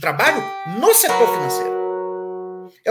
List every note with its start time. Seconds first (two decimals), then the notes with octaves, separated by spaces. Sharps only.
0.27 G4
1.09 F#3 F#4 A#4 B4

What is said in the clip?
trabalho no setor financeiro. É